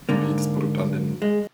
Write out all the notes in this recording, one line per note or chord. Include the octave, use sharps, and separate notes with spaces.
G#2 D3 A#3
G#3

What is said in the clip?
wie das Produkt an den